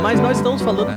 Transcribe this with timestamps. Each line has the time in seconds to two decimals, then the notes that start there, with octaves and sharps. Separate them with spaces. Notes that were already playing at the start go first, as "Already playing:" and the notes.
Already playing: F#2 B4
0.13 D3 G3 B3
0.36 G2
0.60 F#3 B3
0.79 D5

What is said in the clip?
Mas nós estamos falando Né?